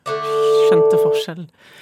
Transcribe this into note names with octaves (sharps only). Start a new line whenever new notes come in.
D3 A3 D4